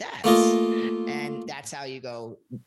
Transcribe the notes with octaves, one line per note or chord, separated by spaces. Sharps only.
A3 A#3 F4 D#5